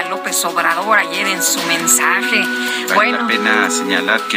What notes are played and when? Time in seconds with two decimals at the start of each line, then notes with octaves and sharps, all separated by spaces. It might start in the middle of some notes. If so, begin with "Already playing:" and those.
Already playing: C#4 F#4 C#5 F#5
0.63 C#4 E4 B4 B5
0.93 C#6
1.22 E6
1.37 F#6
1.67 G#6
1.82 B3 F#4 B4 E6
2.01 E6
2.21 F#6
3.00 B3 G#4 B4 E6
4.18 E6